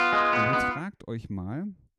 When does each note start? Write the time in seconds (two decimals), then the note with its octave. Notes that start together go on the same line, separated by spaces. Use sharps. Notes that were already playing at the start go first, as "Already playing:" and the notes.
Already playing: B3 F4
0.13 G#3
0.33 B3
0.53 B3